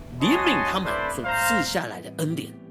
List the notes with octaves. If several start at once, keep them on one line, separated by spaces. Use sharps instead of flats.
F#4 C#5 D#5 G#5 A5 C6
E4 A4 B4 C5 D5
C5 F5 A#5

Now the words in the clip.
怜悯他们所赐下来的恩典。